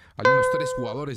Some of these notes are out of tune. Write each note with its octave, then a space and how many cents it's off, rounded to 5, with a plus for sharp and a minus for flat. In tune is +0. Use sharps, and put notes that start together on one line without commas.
C5 -45